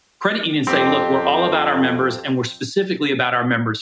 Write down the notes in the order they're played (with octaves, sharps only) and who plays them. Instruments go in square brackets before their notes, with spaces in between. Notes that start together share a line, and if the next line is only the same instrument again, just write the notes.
[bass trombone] F2 [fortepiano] C4 G4